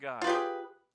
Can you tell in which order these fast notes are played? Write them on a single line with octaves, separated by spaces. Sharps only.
F4 B4 G4 G#4